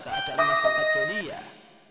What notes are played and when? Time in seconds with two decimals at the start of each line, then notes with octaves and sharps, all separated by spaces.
0.11 G5
0.38 E5 D6 D#6 A#6
0.64 D#5